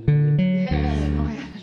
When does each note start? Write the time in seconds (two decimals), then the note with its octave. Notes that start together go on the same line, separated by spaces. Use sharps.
0.08 D3
0.38 F#3
0.71 D2